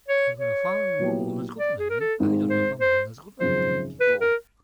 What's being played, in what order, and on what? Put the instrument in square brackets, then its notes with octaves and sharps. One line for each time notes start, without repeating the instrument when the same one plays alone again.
[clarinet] C#5
C#5
[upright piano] A#2 F#3 B3 E4 G4
[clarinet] D5
G#4
A#4
A4
[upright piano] G#1 G#2 D#3 G#3
[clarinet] C5
C5
[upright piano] G#1 F#2 C#3 F3 [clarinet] C5
[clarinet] B4
A#4